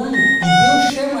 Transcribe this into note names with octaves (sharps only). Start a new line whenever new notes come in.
A#6
F#5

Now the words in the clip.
bem. E Deus chama